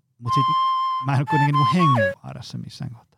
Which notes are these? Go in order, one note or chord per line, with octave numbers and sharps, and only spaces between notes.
C6
A5
C6
C#6
C#5